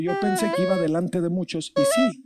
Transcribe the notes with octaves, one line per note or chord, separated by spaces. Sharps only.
G4
F#4
E4
C#5
C#5
E5